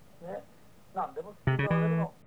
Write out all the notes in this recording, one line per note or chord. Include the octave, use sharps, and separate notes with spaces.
C3
C#3
E3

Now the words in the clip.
ね。何でもスピード上げるの。